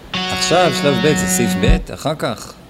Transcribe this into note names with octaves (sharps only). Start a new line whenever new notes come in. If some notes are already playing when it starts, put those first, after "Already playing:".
F#3 F#4